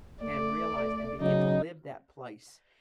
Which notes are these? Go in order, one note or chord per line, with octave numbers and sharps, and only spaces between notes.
A3 D5
C#3 F#3 D#4